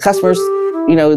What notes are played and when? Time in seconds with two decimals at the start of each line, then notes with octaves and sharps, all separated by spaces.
0.12 G4
0.23 A4
0.34 G4
0.73 E4